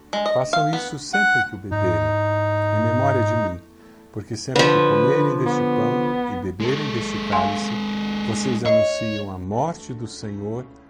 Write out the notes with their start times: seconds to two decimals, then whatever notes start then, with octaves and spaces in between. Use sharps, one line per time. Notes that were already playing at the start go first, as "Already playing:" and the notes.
0.13 G#3
0.26 D#5
0.53 F5
0.73 B3
1.13 F#5
1.72 G#2 D#4
4.56 D3 F3 B4
5.46 B3
6.61 G#3 A4
7.32 F5 G#5 C6
8.66 C#5 D#5